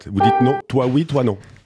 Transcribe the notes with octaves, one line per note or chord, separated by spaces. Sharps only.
G4 G5